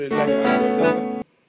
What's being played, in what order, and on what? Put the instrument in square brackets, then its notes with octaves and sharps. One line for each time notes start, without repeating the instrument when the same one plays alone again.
[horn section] D3 G3 D4 F#4 [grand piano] A3
[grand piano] C#4
[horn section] A2 G3 C#4 E4 [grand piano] B3
[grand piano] A3
[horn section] G2 E3 B3